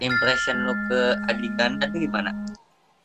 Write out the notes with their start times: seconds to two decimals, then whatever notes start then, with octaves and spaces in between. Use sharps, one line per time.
0.10 F6 A6 C7
0.54 G#3